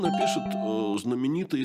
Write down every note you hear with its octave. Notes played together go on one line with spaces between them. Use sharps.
G3 G5
F5
E5 G5
G3